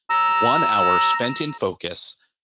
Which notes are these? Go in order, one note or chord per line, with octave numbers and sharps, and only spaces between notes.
A#5 E6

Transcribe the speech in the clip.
one hour spent in focus,